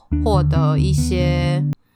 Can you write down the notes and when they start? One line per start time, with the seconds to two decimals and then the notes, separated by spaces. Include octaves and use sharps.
0.12 D#2 D4
0.34 D3
0.55 D3 C4
0.78 D#2
0.98 D#2 B3
1.20 D3
1.42 D3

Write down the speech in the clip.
获得一些